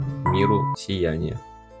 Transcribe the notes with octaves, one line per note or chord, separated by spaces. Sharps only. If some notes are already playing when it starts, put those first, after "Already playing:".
Already playing: C#3
C#3 B5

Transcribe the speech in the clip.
миру сияния.